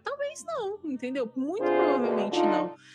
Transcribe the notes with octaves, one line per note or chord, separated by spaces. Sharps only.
E2 C3 D4 F4 G#4 C5
D2 B2 G#3
D3 D4 D#4 F4